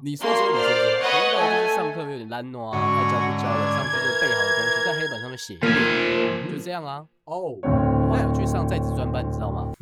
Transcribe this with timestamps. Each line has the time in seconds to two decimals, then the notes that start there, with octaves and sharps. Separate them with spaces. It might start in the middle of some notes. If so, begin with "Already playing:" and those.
0.21 A#3 D4 F#4 C6 C7
0.57 C5 D5 F6 C7
1.01 B4 C#5 D#5 F#5
1.33 A3 G#5
2.73 G#2 D3 C#4 F#4
3.43 D4 G#6
3.93 E3 A#4
5.63 F3 A#3 G#5
7.63 D1 C4 C#5